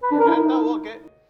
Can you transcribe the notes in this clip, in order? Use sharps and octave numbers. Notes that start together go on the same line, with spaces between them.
B4
D4
A#4
E4
D#4